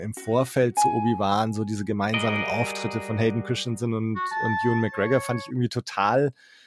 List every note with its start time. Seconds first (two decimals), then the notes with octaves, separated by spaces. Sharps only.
0.17 F#4
0.77 G#5
2.14 G3 F#4 G#4 A#4 D#5
4.16 F#4
4.31 A5
4.93 C#5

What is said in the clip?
im Vorfeld zu Obi-Wan, so diese gemeinsamen Auftritte von Hayden Christensen und, und Ewan McGregor fand ich irgendwie total